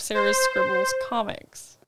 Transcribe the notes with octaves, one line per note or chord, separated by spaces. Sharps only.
C5